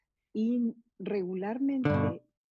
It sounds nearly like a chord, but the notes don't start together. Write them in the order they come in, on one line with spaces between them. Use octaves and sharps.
D3 G2 B2